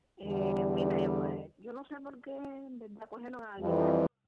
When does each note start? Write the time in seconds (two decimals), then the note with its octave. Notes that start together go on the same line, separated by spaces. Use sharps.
0.25 E2 D3 G3
3.61 F2 E3 G3